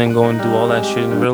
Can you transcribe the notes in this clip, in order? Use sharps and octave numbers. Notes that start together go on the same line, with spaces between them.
F#5
D#4
G3
C4
G#3
G4
F4
G2